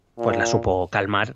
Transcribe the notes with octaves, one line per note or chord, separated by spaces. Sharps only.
A#2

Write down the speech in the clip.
pues la supo calmar.